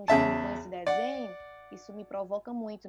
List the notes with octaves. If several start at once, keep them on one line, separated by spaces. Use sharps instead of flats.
E2 C#3 E5 A5
D5 F#5